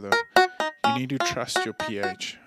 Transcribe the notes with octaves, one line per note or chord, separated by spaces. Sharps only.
A#4
F#4
D#4
C#4
F4
F#4
D#4
F#4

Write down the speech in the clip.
The, you need to trust your PH.